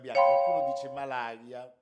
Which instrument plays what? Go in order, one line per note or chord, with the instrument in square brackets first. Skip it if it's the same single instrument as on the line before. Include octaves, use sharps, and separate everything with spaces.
[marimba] C#5 F5 G5 B5 C6